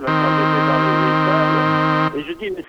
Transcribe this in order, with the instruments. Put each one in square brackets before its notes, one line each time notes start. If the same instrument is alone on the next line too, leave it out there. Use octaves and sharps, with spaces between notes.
[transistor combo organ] D#3 C4